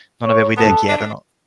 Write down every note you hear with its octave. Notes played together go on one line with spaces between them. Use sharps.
C#5
B3 A4
D4